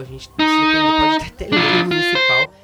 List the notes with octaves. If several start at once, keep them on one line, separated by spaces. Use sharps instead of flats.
D#4
D4 F4
F4
C5